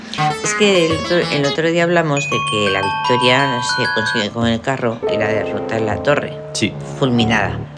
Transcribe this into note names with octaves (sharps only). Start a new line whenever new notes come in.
D3
A4
G#3
F2
C5
C#5
E4
E3
G#4
D#7
C#6
G7
G6
A5
B5
G7
G6
F#6
G#6
G6
C#2 G2 C4 A4 D#5
C#2
D1 F#5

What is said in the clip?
Es que el otro, el otro día hablamos de que la victoria se consigue con el carro y la derrota en la torre. Sí. Fulminada,